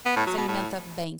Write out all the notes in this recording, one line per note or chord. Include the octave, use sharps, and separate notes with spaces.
B3
A2
F#3
B2
A2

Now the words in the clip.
se alimenta bem.